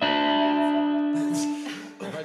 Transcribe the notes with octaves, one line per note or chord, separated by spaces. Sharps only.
D4 E5